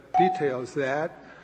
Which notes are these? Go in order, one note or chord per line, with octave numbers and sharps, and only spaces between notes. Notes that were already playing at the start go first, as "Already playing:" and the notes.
F#5 G5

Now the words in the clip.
details that.